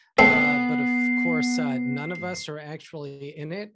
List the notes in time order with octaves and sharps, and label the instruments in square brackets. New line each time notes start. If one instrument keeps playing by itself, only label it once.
[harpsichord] A3 C4 [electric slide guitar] B3 [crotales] C7